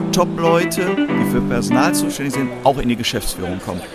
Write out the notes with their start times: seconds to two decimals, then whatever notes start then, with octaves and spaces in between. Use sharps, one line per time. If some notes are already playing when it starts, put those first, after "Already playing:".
Already playing: A2 E3 G3
0.45 G3 G4
0.61 E4
0.77 E4
0.87 G3 G4
0.97 D4
1.08 D3 G3 B3 E4
1.71 D4
2.33 B2 B3